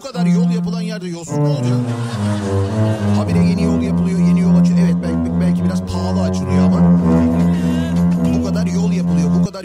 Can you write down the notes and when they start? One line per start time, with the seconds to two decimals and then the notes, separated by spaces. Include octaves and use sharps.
0.14 F3
1.28 D3
1.57 B2
1.85 A#2
2.15 G#2
2.44 G2
2.71 A2
3.00 G#2
3.29 F2
3.58 E2
3.86 F2
4.16 F2
4.44 F2
4.73 F2
5.02 E2
5.31 F2
5.59 F#2
5.87 F#2
6.45 F#2
6.73 F2
7.03 E2
7.31 F2
7.61 E2
7.89 F2
8.18 E2
8.46 F2
9.03 F2